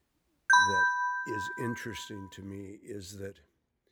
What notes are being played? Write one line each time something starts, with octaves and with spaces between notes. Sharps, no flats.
B5 G6